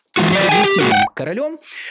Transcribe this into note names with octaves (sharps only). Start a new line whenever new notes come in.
E3 G#3 F4 F#4
F#3 D5
G#4 G5 G#5
G4
G#3 A#3 F#4 A#4 B4
F#5 G5